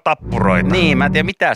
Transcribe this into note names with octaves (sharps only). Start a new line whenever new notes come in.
A1 B2 D3 F#3